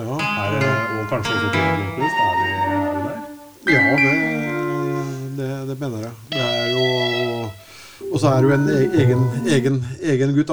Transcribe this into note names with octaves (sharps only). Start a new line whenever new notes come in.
G#3
F4
A#3
E3
A#5
A#5
D4
C#4 G6 B6 C7
D7
A#3
F4
E5
G4
B2
D#4
F#6
G3
F#4
B2
B5
A#3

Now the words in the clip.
Ja, Er, og kanskje også Timo Blomkvist. Er vi, er vi der? Ja, det, det, det mener jeg. Det er jo Og så er det jo en e-, egen, egen, egen gutt.